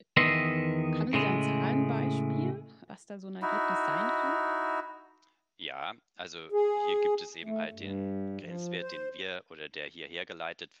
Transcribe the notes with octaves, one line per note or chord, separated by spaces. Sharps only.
E2 D#3 B3 D#5 E5 C6
A2 C#3 G#3
D#4 E4 F#4
G#4
A3
G2
F3
C5